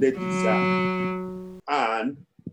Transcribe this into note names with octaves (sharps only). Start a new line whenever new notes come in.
F#3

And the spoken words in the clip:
they deserve. And